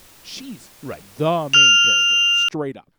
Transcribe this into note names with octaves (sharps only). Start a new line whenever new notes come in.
F6 F7